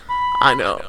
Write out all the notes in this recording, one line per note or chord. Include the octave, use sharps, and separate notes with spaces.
B5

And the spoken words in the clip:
I know.